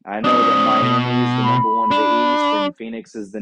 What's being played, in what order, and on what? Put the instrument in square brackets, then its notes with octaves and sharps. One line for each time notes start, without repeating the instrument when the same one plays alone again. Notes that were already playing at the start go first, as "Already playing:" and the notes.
[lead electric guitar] C4 D4 [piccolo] D#6
[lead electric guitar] B2
[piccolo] B5
[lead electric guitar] D4